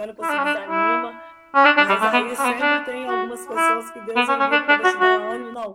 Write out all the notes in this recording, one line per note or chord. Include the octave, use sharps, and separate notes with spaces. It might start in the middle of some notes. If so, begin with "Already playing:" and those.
E4
D4
C#4
D4
E4
C#4
D4
D4
G3
A3
B3
C#4
B3
D4
F#4
E4
B3
C#4
C#4
D4
D4
F#4
F#4